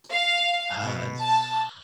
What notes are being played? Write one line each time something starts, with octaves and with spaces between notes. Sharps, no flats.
F5
B2
A5